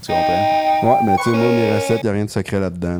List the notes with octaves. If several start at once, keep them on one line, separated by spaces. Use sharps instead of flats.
D#4 G5
B4 C#6
C#4 A#4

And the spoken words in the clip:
tu comprends? Ouais, mais tu sais, moi, mes recettes, y a rien de secret là-dedans.